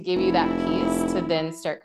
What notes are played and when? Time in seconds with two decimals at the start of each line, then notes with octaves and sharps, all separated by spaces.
0.15 F1 E4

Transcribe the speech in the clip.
give you that piece to then start